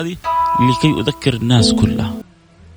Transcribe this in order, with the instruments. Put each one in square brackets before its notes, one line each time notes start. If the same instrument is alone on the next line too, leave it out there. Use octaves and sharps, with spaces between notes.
[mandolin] E4 B5 D#6
[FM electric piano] A3 B3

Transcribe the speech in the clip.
هذه لكي أذكر الناس كلها.